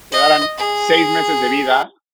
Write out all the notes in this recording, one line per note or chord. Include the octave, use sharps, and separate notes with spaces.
D#5
G#4